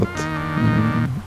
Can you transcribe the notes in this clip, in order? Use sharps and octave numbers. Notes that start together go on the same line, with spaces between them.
F4
D#2 D#3 D#4
D4
D#4
D4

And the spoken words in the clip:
att um,